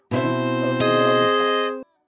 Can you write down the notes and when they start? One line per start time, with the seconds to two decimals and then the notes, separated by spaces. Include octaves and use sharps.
0.11 B2 C4 E4 C5 E5
0.81 G#4 D#5